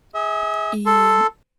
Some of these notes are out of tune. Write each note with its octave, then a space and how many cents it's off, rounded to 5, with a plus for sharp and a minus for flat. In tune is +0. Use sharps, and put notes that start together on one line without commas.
G#4 -5 E5 -40
A4 +0 C6 +0